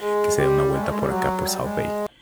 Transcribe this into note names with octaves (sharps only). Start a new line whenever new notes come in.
G#3
G3
G#3
A3
G#3
G3
F#3
G3
G#3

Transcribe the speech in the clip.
que se den una vuelta por acá por South Bay